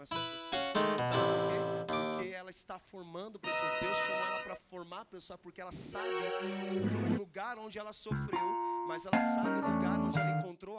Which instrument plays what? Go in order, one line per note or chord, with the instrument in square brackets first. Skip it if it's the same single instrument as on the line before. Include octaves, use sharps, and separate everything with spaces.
[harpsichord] E4 B4
C#4 F#4 F5 G#5
D#3 G#3 A3
B2
A1 C3 E4 A5
D#2 D6
[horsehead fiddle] B4 D#5 [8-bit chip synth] A#5 D#6 E6
[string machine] F#4 A#4 C#5 G5 E6 F#6
G3 F#4
G#2 F3 G#3 A3 B3
[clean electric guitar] C#2
F4 A#5
A#3 C4 D#5 F5 F#5 A5
G3 C#4 D#4 A#4
E2 A3 C#4 D4
D3 D#3 F5